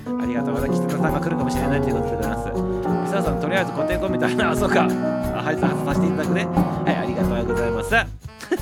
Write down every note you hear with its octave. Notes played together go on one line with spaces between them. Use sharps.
B3
C#3
F3
D#2
B3
C#3
A#3
A#2
F#3
A#1
A#3
A#2
D#4
B2
G#3
B1
D#4
B2
G#1
F#2
F3
G#1
G#1
F#2
A#4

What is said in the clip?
ありがとうございます。狐さんが来るかもしれないということでございます。ビサさん、とりあえず固定コみたいな、あ、そうか。あはい、外させていただくね。はい、ありがとうございます。